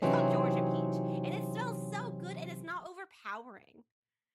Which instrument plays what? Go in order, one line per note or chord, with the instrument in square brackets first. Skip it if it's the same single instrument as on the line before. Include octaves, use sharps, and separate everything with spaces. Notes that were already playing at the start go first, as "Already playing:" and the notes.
[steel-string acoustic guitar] C3 E3 F#3 C4 C#4 D#4